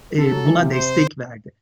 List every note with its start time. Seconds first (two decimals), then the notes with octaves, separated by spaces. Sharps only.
0.18 D3 A4
0.32 F#3
0.45 E3
0.59 C3
0.72 C5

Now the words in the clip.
buna destek verdi.